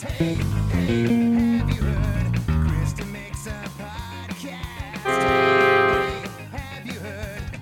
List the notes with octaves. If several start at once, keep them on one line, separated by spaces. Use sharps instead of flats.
E3
F#1
G#1
F2
A#2
A#3
G1
C#2
G1
A#1
D#2
G1
C3 F3 C4 G4 G#4